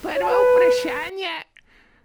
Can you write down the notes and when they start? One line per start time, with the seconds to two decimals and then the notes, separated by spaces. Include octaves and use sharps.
0.15 C#5
0.22 A5
0.29 B4